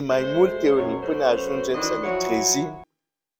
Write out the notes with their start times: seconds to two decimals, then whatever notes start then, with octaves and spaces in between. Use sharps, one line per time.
0.10 G#3 A3 C5
0.77 F#2 B2 C#5
1.03 F#3 A3 B3 C#4 F#4 C5
1.75 D#3 E3 C4 D4 F#4 D#5
2.04 F3 F#3 E4 F#4 C#5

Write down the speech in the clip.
mai multe ori până ajungem să ne trezim